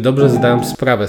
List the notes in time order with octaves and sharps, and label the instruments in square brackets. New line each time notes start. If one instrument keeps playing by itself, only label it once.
[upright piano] C3 D#3 G#3 B3 D#4 E5
G5
G#5
G5